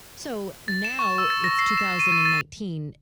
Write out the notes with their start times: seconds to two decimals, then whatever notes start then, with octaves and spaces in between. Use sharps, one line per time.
0.68 A6
0.84 E7
0.99 C#6
1.18 E6
1.30 A6
1.44 A#6
1.59 C7
1.78 E7
1.99 D#7
2.12 A6
2.25 A6